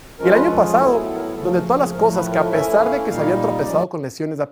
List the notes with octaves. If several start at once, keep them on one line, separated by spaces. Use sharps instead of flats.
F3 G#3 C#4 F4 A#4
B4
A4
G#4
A2 F#3 B3 E4 A4
G#4
A4
A#4
A4
C#3 F3 A3 A4
A#4
A4
G#4
A2 F3 A3 A#4
B4
A#4
E3 A3 C#4 E4 E5
F5
A#2 G3 A#3 D#4 F5
F3 G#3 C#4 D5